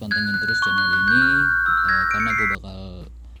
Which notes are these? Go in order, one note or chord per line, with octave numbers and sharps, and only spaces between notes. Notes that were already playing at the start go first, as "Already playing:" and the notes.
F#6 G#6
F#6
F#6
C#6
F#6
F#6
G6
F6
E6
F6
G#6 A#6
D7
C#7
C7
B6 C#7